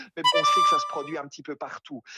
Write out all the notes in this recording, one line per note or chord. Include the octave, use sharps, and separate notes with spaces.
B5
D5
D6